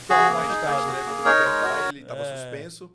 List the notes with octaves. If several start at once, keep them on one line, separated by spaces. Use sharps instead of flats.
F#4 G#4
A#3
D#4
A#3
F#4
A#3
D#4 A#4 C#5
G#3
F#4